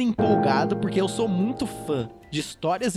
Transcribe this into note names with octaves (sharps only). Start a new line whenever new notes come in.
A1 A#2 G#3 A#3 F5 G5